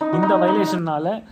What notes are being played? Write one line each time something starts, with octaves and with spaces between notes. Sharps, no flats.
D#4
F#4
D#4
D#4